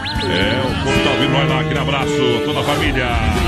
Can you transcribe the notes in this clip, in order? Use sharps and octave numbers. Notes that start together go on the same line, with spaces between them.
C#4
G3 E4 G#4
D#3
D4 A4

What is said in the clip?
É, o povo tá ouvindo nós lá. Aquele abraço, toda a família.